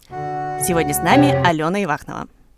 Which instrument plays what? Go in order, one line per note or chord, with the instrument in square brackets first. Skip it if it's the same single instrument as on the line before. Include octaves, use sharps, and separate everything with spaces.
[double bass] D3 [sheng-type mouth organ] F#4
[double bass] D2 C#3
[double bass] F2 [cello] C3 [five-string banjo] C#5 G5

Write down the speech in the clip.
Сегодня с нами Алена Ивахнова,